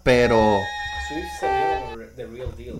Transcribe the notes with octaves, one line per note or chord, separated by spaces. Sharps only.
G#5 A#6
G4 A4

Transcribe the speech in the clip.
Pero Swift se vio como the real deal.